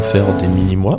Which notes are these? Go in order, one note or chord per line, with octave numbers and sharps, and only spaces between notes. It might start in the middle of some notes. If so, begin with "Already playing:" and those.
Already playing: A2 A3 C#4
C#3 B3